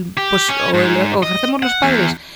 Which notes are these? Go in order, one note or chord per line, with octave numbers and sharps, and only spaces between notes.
G4
C#4
G#2
D#5
F#5
E2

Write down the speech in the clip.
pues o, el- o ejercemos los padres